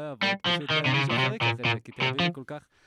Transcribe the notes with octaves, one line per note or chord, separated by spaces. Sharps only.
G3
F3
D#3
C3
C#3
A#2
C3
A#2
A#2
C3
F3